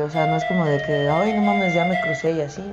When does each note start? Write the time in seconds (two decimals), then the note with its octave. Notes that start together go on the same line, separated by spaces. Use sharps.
0.13 F5
0.40 E5
0.64 D#5
0.90 D#5
1.07 F5
1.25 F#5
1.42 F5
1.92 E5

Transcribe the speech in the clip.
O sea, no es como de que, ay, no mames, ya me crucé y así.